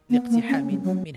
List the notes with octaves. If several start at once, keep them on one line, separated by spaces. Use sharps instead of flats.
B3
A#3
C#4
G3
F#3